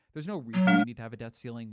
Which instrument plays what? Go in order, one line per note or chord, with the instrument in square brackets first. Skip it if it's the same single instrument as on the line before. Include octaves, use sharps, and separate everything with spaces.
[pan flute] F#3
[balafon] G#3 A3 D4